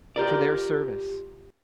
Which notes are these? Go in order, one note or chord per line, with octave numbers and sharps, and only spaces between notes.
F4 G4 A#4 D5